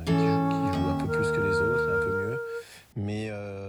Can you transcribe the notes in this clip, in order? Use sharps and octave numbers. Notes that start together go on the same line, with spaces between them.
G#2 E3 C#4 A4
D#2 E5
A#4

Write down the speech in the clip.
qui joue, qui joue un peu plus que les autres et un peu mieux, mais